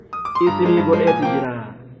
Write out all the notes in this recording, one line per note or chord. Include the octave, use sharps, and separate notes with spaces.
D#6
D6
C6
G2 A#5
F3 G#3
G2
F3 G#3
A#2 G#5
F3 A#3 G5